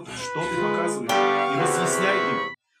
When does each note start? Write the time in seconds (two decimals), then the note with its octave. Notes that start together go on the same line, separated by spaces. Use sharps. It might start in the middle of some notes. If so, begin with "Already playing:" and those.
0.19 B4
0.54 G#3 F4
1.09 D3 G3 B3 G4 E5 F5 C#6
1.58 E2 C3 F#4
1.95 B5 C#6